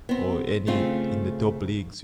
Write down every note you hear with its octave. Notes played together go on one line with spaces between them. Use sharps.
B3 C4
C#3 A3 C4 F4